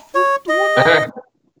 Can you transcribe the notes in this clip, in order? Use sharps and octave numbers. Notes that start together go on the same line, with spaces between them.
C#5
D#5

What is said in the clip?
fortuna. É.